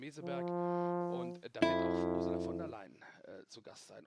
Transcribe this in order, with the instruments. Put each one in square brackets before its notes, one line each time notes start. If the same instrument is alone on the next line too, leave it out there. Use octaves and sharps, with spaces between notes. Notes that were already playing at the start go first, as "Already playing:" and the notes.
[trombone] F3
[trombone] F2 [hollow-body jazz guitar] E4